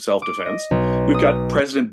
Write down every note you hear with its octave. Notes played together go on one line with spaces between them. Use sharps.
D6
D#5
B1
D#6